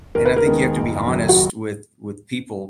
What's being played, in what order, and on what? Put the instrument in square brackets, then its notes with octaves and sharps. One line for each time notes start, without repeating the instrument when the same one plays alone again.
[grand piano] D#2 [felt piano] A#4
[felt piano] B4
A#4
[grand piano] D#3 G#3 B3 D#4
F#1
F#2 D#3 F#3
[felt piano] F#4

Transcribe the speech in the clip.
And I think you have to be honest with with people.